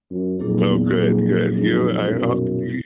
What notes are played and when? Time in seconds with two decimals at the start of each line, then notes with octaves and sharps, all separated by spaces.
0.11 F#2
0.39 F2 A#2 F#3 A#3 D#4 G#4
0.67 E2
0.95 F2 A#2 F#3 A#3 D#4 G#4
1.51 F2 A#2 F#3 A#3 D#4 G#4
2.07 F#2 B2 G3 B3 E4
2.63 B2 G3 B3 E4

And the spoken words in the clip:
Oh, good, good. You, I, you,